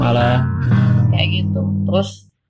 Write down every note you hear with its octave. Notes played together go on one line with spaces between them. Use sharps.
F#2
G2 D#3 G3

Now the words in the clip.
malah. Hmm, kayak gitu. Terus